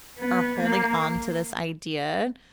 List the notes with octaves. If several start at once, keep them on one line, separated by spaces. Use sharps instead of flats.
B3
A#3